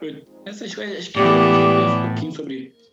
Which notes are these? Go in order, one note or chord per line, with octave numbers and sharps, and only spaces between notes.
A2 E3 B3 G4 D5